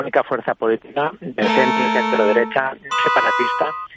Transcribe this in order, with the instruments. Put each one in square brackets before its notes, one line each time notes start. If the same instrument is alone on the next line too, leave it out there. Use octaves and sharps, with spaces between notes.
[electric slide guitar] A3 [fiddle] A4 A#4
[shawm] B4 [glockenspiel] C6 D#6 E7